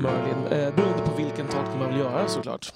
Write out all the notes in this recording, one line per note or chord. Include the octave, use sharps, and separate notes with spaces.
A#2 F#3 A3 F4
A#2 F#3 A3
A2 F#3 A3 E4
E4
A2 F#3 A3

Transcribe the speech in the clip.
Merlin, eh, beroende på vilken tolkning man vill göra såklart.